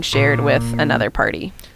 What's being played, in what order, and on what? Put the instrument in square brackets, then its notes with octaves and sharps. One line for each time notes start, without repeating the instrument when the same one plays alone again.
[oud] A#2